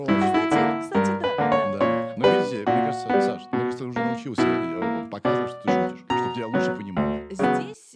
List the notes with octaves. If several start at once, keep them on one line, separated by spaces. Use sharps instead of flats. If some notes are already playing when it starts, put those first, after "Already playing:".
G2 E4
F#4
E4
D3 A#3 E4
G2 A#4
B4
D3 A#3
C#5
A#2 C#5
G3 B3 B4
A#2 F#4
G3 B3
B2
A#3
B2 E4
A#3
B2 D5
F#3 B3
B2 A#5
F#3 B3
D2
C#3 F#3 B3